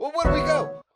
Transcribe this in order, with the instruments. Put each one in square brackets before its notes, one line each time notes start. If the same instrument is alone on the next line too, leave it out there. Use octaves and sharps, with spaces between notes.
[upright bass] D#3 [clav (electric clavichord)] B3 F#4 E5 [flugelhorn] C#5